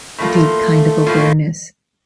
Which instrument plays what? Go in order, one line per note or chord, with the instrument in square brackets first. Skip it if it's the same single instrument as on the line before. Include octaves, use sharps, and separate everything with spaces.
[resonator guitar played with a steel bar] A2 F3 A#3 F4 [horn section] A3
[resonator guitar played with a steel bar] A2 F3 A#3 F4